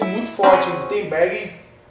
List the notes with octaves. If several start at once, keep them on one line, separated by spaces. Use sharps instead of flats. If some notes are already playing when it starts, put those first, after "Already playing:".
E4
C4 C#4 F#4 G#4